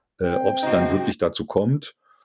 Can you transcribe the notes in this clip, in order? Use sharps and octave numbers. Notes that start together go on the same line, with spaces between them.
C4 G5
A2 C#3 G#3 C4 D#4 F#4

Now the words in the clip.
äh, ob es dann wirklich dazu kommt.